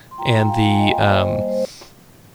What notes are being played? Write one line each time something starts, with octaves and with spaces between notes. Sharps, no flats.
C6
F4 G5 A#5
F4 G5
F5 G#5
F4
G#5
D#5 G5
A#3
A#3 C5 D#5
G3
C5